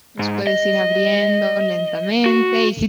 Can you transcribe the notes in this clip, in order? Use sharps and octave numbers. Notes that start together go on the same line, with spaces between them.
G#2
D#5
F#4